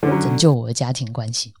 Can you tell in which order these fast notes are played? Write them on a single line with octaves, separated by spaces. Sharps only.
D3 C#4 F#3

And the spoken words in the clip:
拯救我的家庭关系。